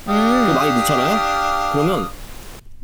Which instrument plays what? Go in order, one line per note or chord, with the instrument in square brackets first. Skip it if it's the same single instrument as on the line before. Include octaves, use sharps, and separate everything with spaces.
[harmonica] D4 G4 F5 [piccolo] D#6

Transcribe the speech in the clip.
음. 그거 많이 넣잖아요. 그러면